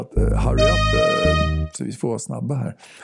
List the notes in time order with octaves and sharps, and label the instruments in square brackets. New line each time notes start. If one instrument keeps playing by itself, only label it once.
[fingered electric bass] G#1
[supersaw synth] D#5
[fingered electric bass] D#2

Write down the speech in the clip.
att uh, hurry up, uh, så vi får vara snabba här.